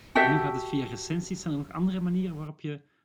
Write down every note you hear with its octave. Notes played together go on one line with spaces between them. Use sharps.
F#4 G4 A4 E5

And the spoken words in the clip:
En nu gaat het via recensies. Zijn er nog andere manieren waarop je